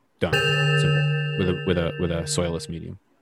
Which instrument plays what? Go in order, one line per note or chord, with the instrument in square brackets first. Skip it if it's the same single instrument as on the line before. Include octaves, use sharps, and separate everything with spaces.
[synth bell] D3 A#4 G6 A6 E7 F7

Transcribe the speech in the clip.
done. Simple with a with a with a soilless medium.